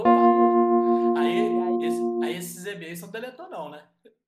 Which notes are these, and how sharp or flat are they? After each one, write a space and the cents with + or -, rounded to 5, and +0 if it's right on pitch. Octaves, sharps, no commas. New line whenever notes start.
A#3 +20 F4 +10